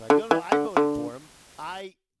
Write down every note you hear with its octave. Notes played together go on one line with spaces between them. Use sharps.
D3
E3
D3
D3